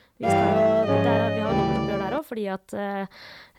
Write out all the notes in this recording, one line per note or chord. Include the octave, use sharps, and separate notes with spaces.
G2 E3 G3 F5
E5
G#2 F3 G#3 C#4 D#5
D2 C#3 E3 G3 D5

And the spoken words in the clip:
Vi, skal jo, der, vi har jo dobbeltoppgjør der òg, fordi at eh,